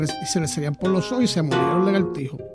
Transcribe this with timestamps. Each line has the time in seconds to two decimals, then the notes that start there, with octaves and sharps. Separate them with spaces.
0.09 G5
0.85 G#3
1.51 F3 A#3 F#4 B4